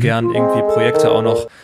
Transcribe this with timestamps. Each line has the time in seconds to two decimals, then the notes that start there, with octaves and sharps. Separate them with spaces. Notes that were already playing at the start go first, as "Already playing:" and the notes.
0.20 F4
0.35 G#3 C4
0.66 A4
0.94 D#3
1.24 A#2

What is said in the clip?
gern irgendwie Projekte auch noch